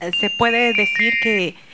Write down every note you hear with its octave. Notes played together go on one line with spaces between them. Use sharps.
F7
D#7
D7
A#6
C7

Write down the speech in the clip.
se puede decir que